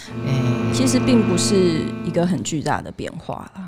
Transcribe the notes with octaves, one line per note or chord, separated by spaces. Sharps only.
E2 A#2 A3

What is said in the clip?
哎，其实并不是一个很巨大的变化了。